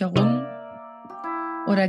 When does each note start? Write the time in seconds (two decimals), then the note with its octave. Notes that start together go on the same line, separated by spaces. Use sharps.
0.16 C3 A#3 D#4 D5 E5
1.10 G4
1.24 E4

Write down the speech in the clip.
herum? Oder